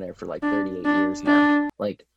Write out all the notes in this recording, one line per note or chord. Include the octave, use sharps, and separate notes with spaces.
D4
D4
D4